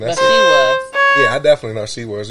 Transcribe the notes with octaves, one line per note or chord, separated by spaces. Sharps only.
C5
C#5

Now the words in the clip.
but That's it. she was. Yeah, I definitely know she was.